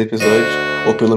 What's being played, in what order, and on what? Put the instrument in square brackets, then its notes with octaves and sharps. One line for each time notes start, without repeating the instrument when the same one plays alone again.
[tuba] D2 [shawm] F#4 [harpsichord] C5 D#5